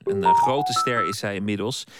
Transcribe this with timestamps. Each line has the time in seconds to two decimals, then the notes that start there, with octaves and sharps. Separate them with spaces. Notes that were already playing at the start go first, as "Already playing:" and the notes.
0.07 G4
0.25 A#5
0.43 G#5
0.58 F#5
0.76 E6
0.97 E6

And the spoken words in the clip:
Een eh, grote ster is zij inmiddels.